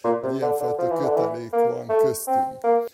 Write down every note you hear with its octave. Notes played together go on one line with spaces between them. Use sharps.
A#2
C3
D3
D3
F3
E3
D3
E3
A#3
A3
C4
A#3